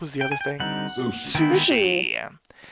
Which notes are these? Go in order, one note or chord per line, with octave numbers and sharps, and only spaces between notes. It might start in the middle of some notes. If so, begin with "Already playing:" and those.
G5
G#5
G5
D3 G3 C4 D#4 F#5
D#3 G#3 B3 E4 G5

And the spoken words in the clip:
was the other thing? Sushi. Sushi.